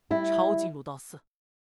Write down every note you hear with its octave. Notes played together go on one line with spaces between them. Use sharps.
G3 E4 E5